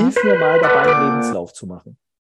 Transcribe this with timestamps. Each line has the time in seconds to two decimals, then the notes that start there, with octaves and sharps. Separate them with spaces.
0.16 B4 C5
0.63 A4 D5 F#5
0.84 A#2 D6